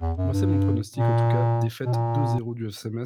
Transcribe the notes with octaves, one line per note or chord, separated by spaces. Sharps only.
E2
F#2
G2
A#2
B2
A#2